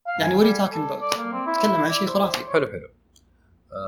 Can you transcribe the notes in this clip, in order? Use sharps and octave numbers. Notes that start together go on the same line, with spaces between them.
F5
G#5
G3
A4
D5
A#3
C4
E4
D5
C5
C#5